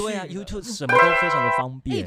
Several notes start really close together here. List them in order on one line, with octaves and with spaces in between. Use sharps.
G5 B4 C5 E5